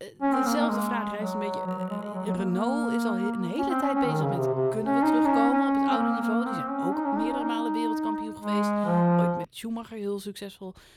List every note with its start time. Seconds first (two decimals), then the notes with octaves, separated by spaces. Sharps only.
0.22 C#4
0.34 C4
0.46 A#3
0.57 A#3
0.70 G#3
1.18 F#3
1.66 F#3
1.78 F#3
1.90 G#3
2.02 G#3
2.14 F#3
2.26 F#3
2.38 A#3
2.50 A#3
3.58 C#4
3.69 C4
3.82 C#4
3.94 C#4
4.06 D#3
4.22 C#3
4.38 C3
4.54 C3
4.86 C#4
5.03 D#4
5.26 C#4
5.51 C#4
5.89 C4
5.97 A#3
6.22 A#3
6.46 C4
6.70 C#4
6.94 D#4
7.06 C#4
7.18 D#4
7.30 C#4
7.42 D#4
8.38 G#3
8.86 F3